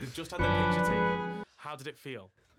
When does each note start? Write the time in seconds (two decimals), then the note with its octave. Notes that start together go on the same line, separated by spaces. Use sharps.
0.39 F#2 D3 F3 C#4 D4 B4 C#7
0.86 G#3 C4 G#4